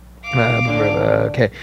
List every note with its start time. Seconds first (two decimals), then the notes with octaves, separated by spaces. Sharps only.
0.24 F5 D6
0.67 D3 C#4 D4